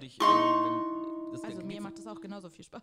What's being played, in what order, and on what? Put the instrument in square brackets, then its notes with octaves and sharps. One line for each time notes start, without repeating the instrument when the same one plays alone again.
[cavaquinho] D#4 C6 C#6 [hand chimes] E4